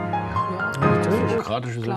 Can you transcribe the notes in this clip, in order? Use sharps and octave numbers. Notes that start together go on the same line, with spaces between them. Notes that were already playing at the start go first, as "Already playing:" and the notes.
Already playing: G#2 F3 G#3 F5
G#5
C6
F6
G#2 F3 G#3 D#6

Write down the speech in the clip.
Ja, ja natürlich. Demokratische Klar.